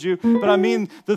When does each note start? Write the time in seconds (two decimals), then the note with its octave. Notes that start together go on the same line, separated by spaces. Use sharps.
0.24 A#3
0.35 B4
0.46 F#4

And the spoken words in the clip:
you, but I mean the